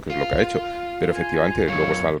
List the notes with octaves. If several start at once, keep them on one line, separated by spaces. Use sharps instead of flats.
F4
G#5
F#2 G#3 F4 C#5